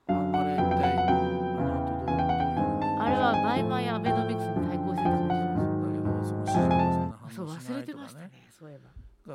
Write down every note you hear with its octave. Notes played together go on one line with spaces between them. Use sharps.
F#2 D3 F#3 F5
F#5
F2 C#3 F#3 B3 G5
G5
F#5
F#5
F2 C#3 F#3 B3 G5
E2 C#3 E3
E2 C#3 E3 G#5
G5
F#5
G5
G2 D#3 G#3 C4 G#5
A5
G2 D#3 G#3 C4 G#5
G5
G#5
A2 F3 A3
A2 F3 A3 G5
F#2 D3 F3
G#5
F#2 D3 F3 G5
F#5
G#2 D#3 F#3
G#2 D#3 F#3
G5
F2 C3 F3 G#3 C4 G#5
G#5
A5